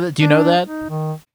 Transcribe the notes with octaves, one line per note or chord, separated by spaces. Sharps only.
D4
D#4
D#3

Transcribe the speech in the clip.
that? Do you know that?